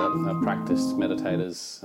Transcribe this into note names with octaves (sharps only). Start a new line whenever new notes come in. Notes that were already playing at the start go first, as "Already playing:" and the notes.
Already playing: D#4 C6 D#6
E3
A3
C4
D#4
E3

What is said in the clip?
are, are practiced meditators,